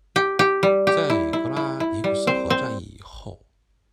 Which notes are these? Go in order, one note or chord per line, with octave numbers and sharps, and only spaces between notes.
G4
G4
G3
G4
E4
E4
E4
E4
G3
C4
C4